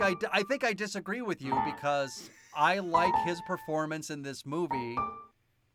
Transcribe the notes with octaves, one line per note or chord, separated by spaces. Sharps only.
D6
A#5
A5
B5
A#5
A5
A#5
D6